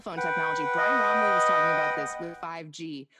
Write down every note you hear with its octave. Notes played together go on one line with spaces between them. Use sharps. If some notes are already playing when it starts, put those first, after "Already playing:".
B4 F#5 G5
D#5